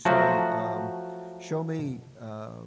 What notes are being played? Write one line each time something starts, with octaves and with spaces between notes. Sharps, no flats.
F3 F#3 A3 F#4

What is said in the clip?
say, um, "Show me uh,